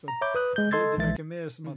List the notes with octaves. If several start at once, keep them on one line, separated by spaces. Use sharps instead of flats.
A#5
C#5 E5 B5 D6 G6
B4 D#6 F#6
G#3 G6
A4 D#5 C6 E6 G#6 A6
A#1 D#3 E3 G#3 E5 A6